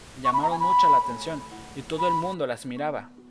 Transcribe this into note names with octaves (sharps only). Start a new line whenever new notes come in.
C#6
B5
A#5
G#5
B5
B5